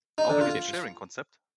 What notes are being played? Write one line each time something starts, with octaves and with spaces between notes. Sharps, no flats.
D#4
D3
F4